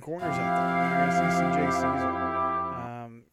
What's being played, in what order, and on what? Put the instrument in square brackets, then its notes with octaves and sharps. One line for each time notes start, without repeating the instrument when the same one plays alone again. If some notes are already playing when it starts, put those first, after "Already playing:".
[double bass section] F2 [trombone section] E4 G4 [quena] F5